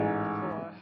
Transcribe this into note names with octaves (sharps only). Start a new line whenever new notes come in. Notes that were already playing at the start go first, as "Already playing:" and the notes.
Already playing: A1 G#2 E3 G#3